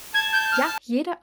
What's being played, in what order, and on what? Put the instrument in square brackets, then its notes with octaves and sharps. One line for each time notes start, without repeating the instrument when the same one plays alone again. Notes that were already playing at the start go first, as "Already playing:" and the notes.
[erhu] A5 [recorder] G#6
[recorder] G6
F6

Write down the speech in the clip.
Ja, jede